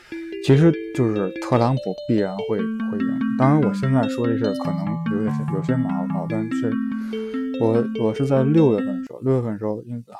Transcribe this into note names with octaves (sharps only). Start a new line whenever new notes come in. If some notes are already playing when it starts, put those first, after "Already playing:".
E4
G4
A4
E4
E4
C5
E4
C5
D5
D5
D5
A4
A3
A3
C4
A3
D4
G3
C4
C5
C4
D5
E3
E3
A3
D3
E3
C4
G3
E3
E4
C4
A3
A3
A4
C4
C5
A3
A4
A4
A3
C5
C4